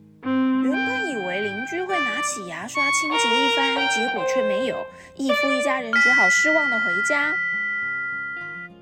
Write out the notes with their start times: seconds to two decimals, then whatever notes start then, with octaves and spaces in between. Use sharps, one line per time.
0.24 C4
0.74 G5
1.13 G5
1.91 D5
2.76 C#6
3.12 A#4
3.78 G5
4.18 C5
5.29 D5
5.93 F6 B6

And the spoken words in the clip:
原本以为邻居会拿起牙刷清洁一番，结果却没有。义父一家人只好失望的回家。